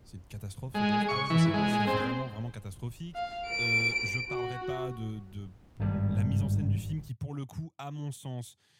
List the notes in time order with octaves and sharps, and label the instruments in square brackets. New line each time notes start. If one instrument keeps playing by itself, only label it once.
[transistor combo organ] G#3
C#6
E3
G#3
C4
[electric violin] F5
D7
F#4
[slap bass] G#1 G2 C3 G3